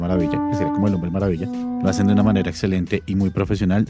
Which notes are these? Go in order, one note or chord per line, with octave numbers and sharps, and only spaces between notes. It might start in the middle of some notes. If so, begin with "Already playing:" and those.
D4
B3